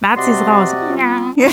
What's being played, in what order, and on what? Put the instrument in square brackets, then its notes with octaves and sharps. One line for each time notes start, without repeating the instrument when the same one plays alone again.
[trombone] C3 [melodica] F#4 D5 D#5 [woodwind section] C6
[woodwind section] G3 C4 F4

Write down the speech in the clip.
Nazis raus.